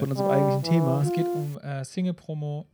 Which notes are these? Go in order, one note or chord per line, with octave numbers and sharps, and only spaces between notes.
G3
E3
F4